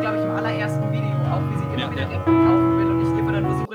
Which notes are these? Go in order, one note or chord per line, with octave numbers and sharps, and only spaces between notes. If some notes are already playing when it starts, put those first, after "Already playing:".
Already playing: A#2 D#4
A#3
F#3
A#2
C#3
C#3
C#3
D#4
A#3
F#2
D#4
E3
F#2
F#2
F#2
F#2
B2 E4
E2
E2
E2
G#3
C#3
B3
B3
C#4 F#4